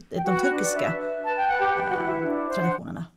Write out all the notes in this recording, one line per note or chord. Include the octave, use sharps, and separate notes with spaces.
G5
F#4 B4 F#5
D4
D5
B4 E5
B4
B4 A5
G5
B4 F#5
G4 G5
B4
F#4 F#5
E4
E5
D4
C5
F#5